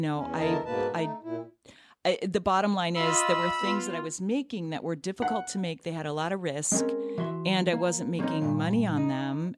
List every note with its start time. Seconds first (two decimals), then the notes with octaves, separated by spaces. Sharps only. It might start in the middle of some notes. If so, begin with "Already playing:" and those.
0.17 E2 C#4
0.37 E2 D3 E4 A#4 D#5 A5
0.66 G#2 B2 A#3 B4 A5
0.92 A3 D#4
1.23 A#2 E4
2.96 F4 D#5 B5 E6
3.61 B3 F4
5.22 F#5
6.72 G#3 C4 C#4 A#4
7.18 E3 F#4 E5 C6
7.73 A#3
8.19 F#3 G3 A#3 C4 C#4 D#4
8.42 G2 A#2
8.97 D#4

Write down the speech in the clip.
know i i I, the bottom line is there were things that I was making that were difficult to make. They had a lot of risk, and I wasn't making money on them,